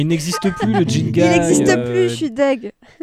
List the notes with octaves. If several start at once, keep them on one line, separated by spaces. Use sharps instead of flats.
A5 D#6 G6
A#2
G#2 B2 A3
D2 G3
A#3 D#5